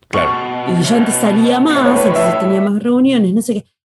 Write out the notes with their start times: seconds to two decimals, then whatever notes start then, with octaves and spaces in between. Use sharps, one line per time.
0.14 B2 C#6
0.84 A2
0.95 B2
1.70 B2
1.75 A2 C#5
1.86 C#5
1.96 B4
2.06 C#5
2.16 E5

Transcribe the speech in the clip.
Claro. Y yo antes salía más, entonces tenía más reuniones, no sé qué.